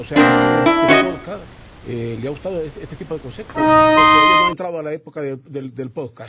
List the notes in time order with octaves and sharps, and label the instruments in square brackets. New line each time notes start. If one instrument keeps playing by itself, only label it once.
[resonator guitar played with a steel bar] B2 A#3 C4 D4
E4
C#4 F#4 C#5 D#5
[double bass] D#4 [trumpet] D#5
[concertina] C6